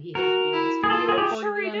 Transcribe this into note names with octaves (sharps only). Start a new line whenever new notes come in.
F#4 A#4
E4
G#4
F4 A4
G#4
G4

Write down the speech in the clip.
He hated being in the studio I'm recording sure he them.